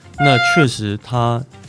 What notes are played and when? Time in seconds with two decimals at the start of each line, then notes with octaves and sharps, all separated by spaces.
0.20 F5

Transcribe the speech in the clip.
那确实它